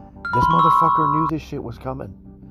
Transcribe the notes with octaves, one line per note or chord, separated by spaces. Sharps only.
F6
B5
C6
C#6
E6